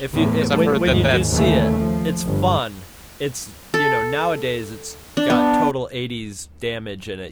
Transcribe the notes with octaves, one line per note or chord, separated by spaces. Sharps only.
E2 A2
G3 A3
D#2 G#2
D#2 C#3 E3 A3
F3
G1
A4
D4
B3